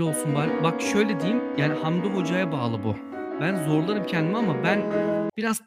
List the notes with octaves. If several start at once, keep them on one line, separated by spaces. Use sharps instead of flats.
B3 D#4
A#3
B3
A#3 C#4
A#3 C#4
B3 D#4
C#4
B3 D#4
B3 D#4
A#3 C#4
C#4 E4
D#4 F#4
C#4 E4
D#4 F#4
C#4 E4
B3 D#4
G#3 B3
F#3 A#3
E3 G#3
E3 G#3
G#3